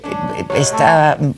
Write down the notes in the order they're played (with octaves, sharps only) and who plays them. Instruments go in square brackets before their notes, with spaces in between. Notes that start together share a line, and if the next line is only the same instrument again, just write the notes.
[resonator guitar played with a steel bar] C#4 D4
[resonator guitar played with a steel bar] C3 F#3 G#3 [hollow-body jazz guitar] C#5
[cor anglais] A3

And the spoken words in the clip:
está